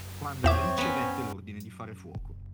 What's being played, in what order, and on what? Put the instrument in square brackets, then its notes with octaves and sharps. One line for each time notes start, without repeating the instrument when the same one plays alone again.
[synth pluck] E2 E5 D6 [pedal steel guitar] C4 C#5
[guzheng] B3 C#4